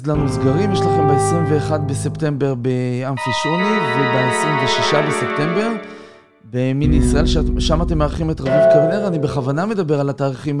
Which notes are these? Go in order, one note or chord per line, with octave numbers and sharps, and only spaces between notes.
G#1 D#3 C4 G4
D#5 A#5 B5
F#3 G#3 A3
G4 A4
D4
E1 C2 B2
C3 F#3 A3